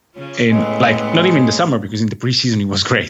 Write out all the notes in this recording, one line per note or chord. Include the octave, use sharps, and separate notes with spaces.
C#3 C#4 F4
A2 C#3 G#3 B3 C4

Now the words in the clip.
in like not even in the summer because in the preseason he was great.